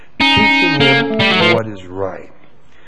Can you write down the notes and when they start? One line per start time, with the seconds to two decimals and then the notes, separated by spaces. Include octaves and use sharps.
0.21 C#4 D#4
0.51 C#4
0.80 A#3 A4
1.10 A3
1.20 G3
1.31 F#3
1.40 F3 B4